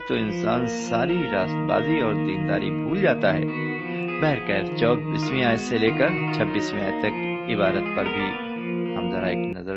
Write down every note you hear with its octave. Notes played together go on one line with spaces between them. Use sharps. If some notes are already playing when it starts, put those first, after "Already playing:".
Already playing: B4
F3
A#3
F3
A#3 A#4
D#3
A#3 A#4
D#3
A#3
D#3
A#3
D#3
B3 F#4
F3
B3 G#4
F3
D#3
D#3
F4
G#3 F#4
B3
D#3 F4
F#4
D#3
F4
F#3 D#4
A#3 D#4
F3 F4
F3
G#3 F4
G#4
B3
A#4
D5
A#3 B4
F3
A#3
F3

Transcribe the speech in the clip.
تو انسان ساری راست بازی اور دینداری بھول جاتا ہے۔ بہرکیف چوبیسویں آیت سے لے کر چھبیسویں آیت تک عبارت پر بھی ہم ذرا ایک نظر